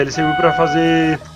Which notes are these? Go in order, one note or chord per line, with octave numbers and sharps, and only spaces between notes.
F#5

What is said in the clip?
Ele serviu pra fazer